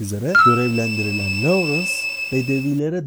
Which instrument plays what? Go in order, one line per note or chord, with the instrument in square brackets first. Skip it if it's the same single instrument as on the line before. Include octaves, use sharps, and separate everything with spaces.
[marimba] E6 F6 [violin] E7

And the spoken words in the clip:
üzere görevlendirilen Lawrence, Bedevilere